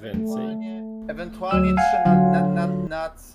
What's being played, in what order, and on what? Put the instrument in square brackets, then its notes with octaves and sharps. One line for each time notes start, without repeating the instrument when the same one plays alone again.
[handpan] A3
[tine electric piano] D2 F#3 E6
F5 F#5 G#5
[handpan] D3 F#3 F4